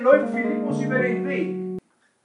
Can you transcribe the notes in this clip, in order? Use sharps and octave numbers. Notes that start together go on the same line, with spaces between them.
G#3
A#3
A#3
G#3
D3 D4
F#3 F#4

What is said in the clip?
läuft Philippus über den Weg.